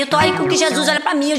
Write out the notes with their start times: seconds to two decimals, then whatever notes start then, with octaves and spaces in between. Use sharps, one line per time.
0.11 E3
0.21 F#3 F#4
0.34 E3
0.45 C#3
0.71 F#3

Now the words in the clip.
Eu tô aí com que Jesus olha para mim.